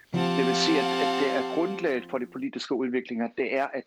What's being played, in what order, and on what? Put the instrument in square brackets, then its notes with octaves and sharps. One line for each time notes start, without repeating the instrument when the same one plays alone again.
[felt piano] F3 [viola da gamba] C4 [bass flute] G4 [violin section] F5 F#5 A5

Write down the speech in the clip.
Det vil sige, at, at det er grundlaget for de politiske udviklinger, det er, at